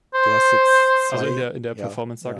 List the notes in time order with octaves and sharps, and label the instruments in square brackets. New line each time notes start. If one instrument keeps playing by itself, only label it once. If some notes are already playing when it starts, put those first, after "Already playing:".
[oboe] C5